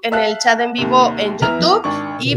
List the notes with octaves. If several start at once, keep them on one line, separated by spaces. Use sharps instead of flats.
E5 F5 A5 F#6
D#2 C3
E2 B3 E4 A#5 F6 F7
G#1 D4 C#6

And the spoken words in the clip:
en el chat en vivo en YouTube y